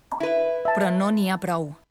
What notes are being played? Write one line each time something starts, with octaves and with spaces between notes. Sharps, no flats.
E4 B4
E5 A5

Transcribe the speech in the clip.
Però no n'hi ha prou.